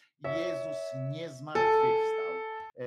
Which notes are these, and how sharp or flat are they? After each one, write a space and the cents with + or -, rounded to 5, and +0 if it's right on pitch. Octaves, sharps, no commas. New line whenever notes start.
C#5 +20 E5 -20
A4 +0 G#5 +0